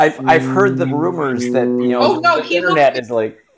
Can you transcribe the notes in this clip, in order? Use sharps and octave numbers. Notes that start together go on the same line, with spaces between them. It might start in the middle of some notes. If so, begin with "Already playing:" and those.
C3
B2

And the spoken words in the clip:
I've I've heard the rumors that you know Oh, no, the he internet is like